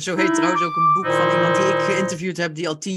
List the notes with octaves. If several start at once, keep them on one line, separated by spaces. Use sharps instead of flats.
D#4 E4
D6
A#2 D#3 D#4 E4 C5